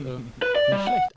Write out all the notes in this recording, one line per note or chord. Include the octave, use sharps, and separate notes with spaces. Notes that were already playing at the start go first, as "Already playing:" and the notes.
B4
D5
G3
F#5